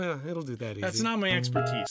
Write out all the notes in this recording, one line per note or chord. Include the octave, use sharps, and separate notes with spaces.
B2
G#4 E5 F5